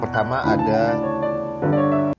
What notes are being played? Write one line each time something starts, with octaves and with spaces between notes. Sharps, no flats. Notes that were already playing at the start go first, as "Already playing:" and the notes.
Already playing: E2 B2
F#6
D2 C#3 E3 B5
A5
F#5
D5
C#5
D5
G1 G2 D3 B4
D5
C#5
E5